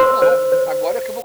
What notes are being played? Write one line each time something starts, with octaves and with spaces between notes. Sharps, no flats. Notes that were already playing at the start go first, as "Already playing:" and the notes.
Already playing: C5 C6 E6
C5
C5